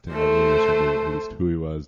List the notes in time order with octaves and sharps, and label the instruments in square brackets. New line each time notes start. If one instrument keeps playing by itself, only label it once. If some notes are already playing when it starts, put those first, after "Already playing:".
[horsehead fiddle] A3 C5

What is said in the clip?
dang, I really wish I knew at least who he was,